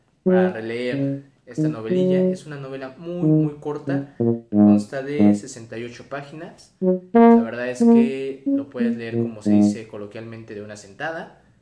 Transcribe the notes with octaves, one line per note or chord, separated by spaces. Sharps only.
F#3
C#3
D#3
F#3
D#3
C#3
A#2
G#2
G#2
F#3
A#3
A#3
C#4
A#3
A#2
G#2